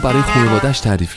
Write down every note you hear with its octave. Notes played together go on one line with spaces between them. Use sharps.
G#3
G#3
G3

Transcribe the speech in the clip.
برای خانوادش تعریف